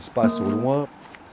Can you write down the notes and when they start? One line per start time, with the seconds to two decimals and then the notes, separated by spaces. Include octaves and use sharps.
0.23 A#3